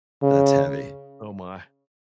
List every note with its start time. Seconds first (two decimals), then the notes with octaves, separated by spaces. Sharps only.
0.23 C#3